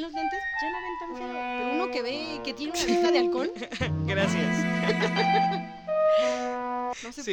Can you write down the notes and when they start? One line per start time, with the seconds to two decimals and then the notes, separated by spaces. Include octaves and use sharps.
0.14 G5
0.32 A#6
0.55 A5
0.73 B5
1.11 B3
2.10 A#2
2.67 F4
3.80 F#2 D#3
4.17 F3 A3 B3 E4
5.16 G5
5.88 D#5
6.22 B3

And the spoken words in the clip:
los lentes, ya no ven tan feo. Pero uno que ve, que tiene una vista de halcón, no Gracias. no se Sí.